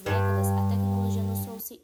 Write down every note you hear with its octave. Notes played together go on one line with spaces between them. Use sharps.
G2